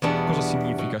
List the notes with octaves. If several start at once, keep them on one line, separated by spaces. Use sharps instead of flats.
E2 B2 G3 B3 D4
B2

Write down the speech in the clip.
Cosa significa?